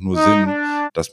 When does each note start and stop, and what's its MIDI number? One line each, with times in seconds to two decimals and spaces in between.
0.16 0.42 63
0.46 0.88 62